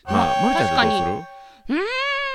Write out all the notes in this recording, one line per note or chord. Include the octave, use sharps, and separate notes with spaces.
C#5 G5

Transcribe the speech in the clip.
はい。はい。まるちゃんってど確かに。うん。